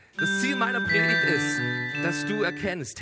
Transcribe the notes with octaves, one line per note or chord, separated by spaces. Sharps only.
G3 G6
E3 B6
A6
G6
A6
D3
B2 G6
B6
D3 E7